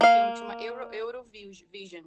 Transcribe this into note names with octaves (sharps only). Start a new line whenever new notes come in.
A#3 F5